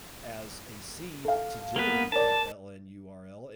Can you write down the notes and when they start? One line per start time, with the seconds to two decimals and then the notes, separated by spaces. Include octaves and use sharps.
1.25 A4 F5
1.76 A#3 B3 B4
2.12 A#4 D5 A5